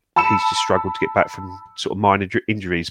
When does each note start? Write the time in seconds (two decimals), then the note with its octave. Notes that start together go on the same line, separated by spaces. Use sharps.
0.16 A5 B5 E6 C#7 E7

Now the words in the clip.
he's just struggled to get back from sort of minor injuries.